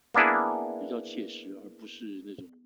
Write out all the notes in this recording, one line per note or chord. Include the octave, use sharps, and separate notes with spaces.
A#3 B3 D4 E4 G#4